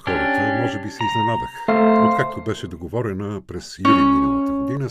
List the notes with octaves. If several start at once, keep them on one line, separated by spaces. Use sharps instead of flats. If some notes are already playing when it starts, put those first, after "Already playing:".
C#4 D4 G4
A#5
A3 C5 F5
C#4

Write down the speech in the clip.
хората може би се изненадах. Откакто беше договорена през юли миналата година,